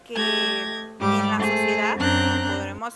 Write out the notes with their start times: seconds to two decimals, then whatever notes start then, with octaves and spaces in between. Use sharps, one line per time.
0.16 A3 G4 G#6 A#6
1.00 G#2 G3 G4 D6
1.37 A3 G#4 C5
1.98 F#2 C4 D4 A#5 F#6 G6